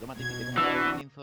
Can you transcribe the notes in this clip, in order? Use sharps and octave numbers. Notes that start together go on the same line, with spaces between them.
B2 G#6
E3 C4 D4 F#4 E6